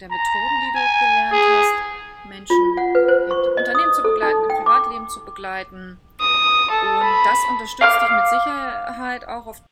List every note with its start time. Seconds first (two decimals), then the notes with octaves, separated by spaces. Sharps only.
0.11 A#5
0.75 G#5
1.32 G#4
2.50 F4
2.77 F#5
2.95 B4
3.08 C5
3.31 C#6
3.57 D#5
3.75 D#6
4.04 A4
4.23 D#4
4.50 G5
4.66 D6
6.20 D#6
6.70 A4
7.03 B5
7.81 F5 D6 F6